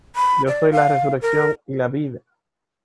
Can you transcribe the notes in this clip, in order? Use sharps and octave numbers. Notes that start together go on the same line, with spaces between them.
B5
D5
F5
A#4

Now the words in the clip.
Yo soy la resurrección y la vida.